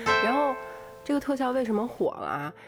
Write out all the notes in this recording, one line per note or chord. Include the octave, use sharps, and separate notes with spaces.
A4 C5 E5 G5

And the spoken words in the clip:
然后。这个特效为什么火了啊？